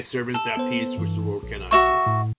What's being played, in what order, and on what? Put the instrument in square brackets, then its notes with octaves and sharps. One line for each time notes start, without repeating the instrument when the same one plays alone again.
[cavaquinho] A4
[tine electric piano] B3 C5
G2 E3
A#1
[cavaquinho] F#4 E5 C#6
[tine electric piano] A2